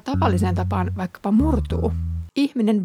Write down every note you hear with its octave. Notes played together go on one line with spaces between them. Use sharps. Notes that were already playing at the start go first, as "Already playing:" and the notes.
F#2
D2
E2